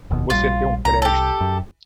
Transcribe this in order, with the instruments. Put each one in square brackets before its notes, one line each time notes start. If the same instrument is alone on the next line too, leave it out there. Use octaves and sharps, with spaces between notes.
[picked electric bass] F1 D#2 B2
[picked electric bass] A#1 G3 [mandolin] F4
[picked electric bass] C2 [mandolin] A#5
[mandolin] G4 A4
[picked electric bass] F#2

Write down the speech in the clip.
Você tem um crédito